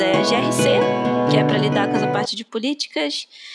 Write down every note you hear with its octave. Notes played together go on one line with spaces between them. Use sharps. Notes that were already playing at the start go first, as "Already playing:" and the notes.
Already playing: E3 B4
G#3 B3 C#5
B2
G#3 B3 B4
B2 C#5
G#3 B3
D3
F#3 B3
D3 B4
F#3 B3 B4